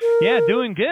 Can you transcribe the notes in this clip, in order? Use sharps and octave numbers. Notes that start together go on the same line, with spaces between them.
A#4